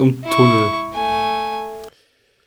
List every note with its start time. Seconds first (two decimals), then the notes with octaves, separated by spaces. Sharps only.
0.24 E4 C#6
0.94 A3 G#5